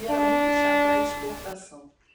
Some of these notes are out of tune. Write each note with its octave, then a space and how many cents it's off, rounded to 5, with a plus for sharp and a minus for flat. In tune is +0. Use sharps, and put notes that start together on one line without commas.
D4 -20